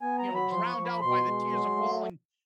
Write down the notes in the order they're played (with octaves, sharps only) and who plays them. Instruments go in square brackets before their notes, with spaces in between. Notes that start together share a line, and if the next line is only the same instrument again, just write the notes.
[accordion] B3 G#5
A#5
F#3
B5
F3 C6
C#6
F3
B5
B2 C6
G#3
F#3
A3